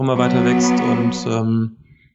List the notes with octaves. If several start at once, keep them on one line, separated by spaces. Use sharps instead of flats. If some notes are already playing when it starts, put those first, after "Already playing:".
F#3 B3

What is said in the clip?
immer weiter wächst. Und ähm,